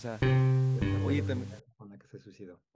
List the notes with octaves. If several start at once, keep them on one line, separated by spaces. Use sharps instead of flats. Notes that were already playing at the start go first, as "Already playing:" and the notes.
C3
G2